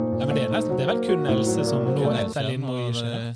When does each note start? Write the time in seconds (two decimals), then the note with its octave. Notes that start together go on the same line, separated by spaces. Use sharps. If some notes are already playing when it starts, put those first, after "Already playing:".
Already playing: A#2 A3 D#4 C5
0.12 A#2
0.31 A3
0.51 D#4
0.70 F#3
0.89 A#3
1.08 F#4
1.28 A2 C5
1.47 F#3
1.57 D5
1.66 A#3
1.85 F#3 C5
2.00 C5
2.05 A3 D5
2.16 D5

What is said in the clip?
men det er, nesten, det er vel kun Else som nå etter Lindmo seg.